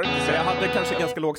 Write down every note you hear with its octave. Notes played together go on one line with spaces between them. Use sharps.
E2 C#3 B3